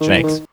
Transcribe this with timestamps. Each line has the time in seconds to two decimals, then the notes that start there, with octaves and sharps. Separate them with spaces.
0.01 D#3
0.09 E3
0.23 D#3